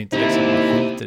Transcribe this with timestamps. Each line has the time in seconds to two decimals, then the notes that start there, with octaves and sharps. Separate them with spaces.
0.13 C3 A#3 D#4 E4 C5